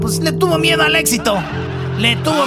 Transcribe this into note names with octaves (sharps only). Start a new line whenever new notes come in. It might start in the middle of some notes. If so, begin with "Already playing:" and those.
Already playing: G1 G2 E3
D2 D3 A3 D4 A4
F1 F2 C3 F3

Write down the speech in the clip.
pues le tuvo miedo al éxito. Le tuvo